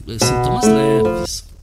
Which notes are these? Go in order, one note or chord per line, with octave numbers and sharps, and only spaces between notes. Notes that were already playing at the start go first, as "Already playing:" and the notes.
B2
A3 E4
F3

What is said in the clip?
eh, sintomas leves,